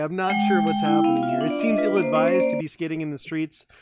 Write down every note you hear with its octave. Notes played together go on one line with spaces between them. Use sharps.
F#5
G#3 G5
G#3
G#3 G5
E4
B3 F5
F5
F4
E5
D4
D5
D4 D#5
E5
F4 B4
A#3
C5
C#4 C5
C5
A#3
D5